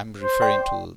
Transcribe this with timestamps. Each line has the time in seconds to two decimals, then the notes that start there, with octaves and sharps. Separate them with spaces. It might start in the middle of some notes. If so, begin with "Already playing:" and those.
0.20 C5
0.42 D5 G5 C6